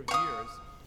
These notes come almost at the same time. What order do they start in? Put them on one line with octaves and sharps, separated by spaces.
C#6 F5 D#6